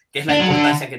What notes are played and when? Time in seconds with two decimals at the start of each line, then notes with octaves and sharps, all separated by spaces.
0.29 D4
0.40 F#3
0.50 D3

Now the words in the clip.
que es la importancia que